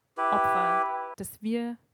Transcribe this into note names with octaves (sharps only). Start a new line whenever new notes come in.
E4 G4 B4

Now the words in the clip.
Opfer, das wir